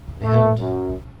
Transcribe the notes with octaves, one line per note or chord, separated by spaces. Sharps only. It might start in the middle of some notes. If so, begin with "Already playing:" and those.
A3
F#2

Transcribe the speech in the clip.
errando.